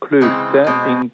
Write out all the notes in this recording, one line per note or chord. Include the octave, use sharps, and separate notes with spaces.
C#3 E3 G#3 C4
B2 G#3 C4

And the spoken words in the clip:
Klöster in